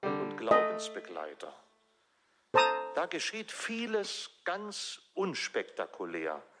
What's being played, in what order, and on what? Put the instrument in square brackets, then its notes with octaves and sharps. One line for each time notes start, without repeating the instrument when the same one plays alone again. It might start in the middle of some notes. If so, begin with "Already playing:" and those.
[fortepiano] D3 G3
[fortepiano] A3 [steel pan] D#5
[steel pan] A4 C5 A5 A#5 D#6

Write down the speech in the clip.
und Glaubensbegleiter. Da geschieht vieles ganz unspektakulär